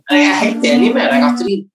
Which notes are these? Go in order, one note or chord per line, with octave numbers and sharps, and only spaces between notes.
D4
A#3
B3
B3